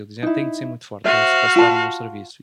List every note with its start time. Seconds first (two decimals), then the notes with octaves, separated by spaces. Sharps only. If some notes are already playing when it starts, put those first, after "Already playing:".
0.23 D#4 E4
1.04 F#4 C5 E5 F5
1.56 F4 A5